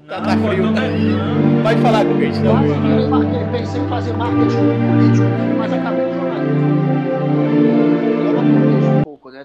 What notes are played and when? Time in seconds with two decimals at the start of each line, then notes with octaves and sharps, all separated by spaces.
0.14 G2 E3 A3
1.15 D3 G3 A#3 F4
2.16 G2 D3 A3
3.17 G2 E3 G3
4.20 A#2 G3 A#3 D4 G4
5.21 F3 C4 E4
6.23 D3 F3 C4 G4
7.25 E3 A#3 D4 F4 A4
8.26 D3 F3 A3 C4 G4